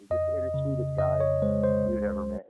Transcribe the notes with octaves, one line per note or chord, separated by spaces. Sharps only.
F2 D#5
C#3
F2 D#5
C#5
G#3 C5
C5
C#2